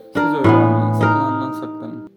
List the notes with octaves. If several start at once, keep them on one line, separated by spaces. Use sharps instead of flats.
D4 A#4
A2 E3 B3
D#4 A#4